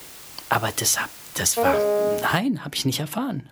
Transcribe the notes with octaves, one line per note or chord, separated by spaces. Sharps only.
A#3
C#4
G#3